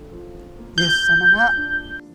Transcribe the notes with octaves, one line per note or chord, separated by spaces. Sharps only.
G6